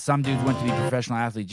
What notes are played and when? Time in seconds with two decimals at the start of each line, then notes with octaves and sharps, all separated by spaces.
0.24 F2 C3
0.47 D3
0.68 C#3 F3 G4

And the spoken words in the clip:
Some dudes went to be professional athletes.